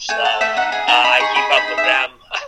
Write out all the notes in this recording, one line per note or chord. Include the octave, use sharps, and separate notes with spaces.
A3 G#5
A4 F#5
A3 E5
D#4 F#5
G#4 G#5
D#4 A5
D#4 B5
G#4 C#6
G#4 B5
D#4 B5
D#4
E5
G#4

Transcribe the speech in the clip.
So uh, I keep up with them